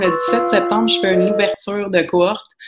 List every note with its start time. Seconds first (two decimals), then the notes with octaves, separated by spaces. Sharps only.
0.04 B4 C6 C#6 E6 A6
0.28 F4 F5
1.12 A4 D5 D#5